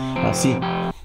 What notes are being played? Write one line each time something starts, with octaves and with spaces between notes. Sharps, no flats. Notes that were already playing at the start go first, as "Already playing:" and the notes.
Already playing: C3
F2 C4
F2 G4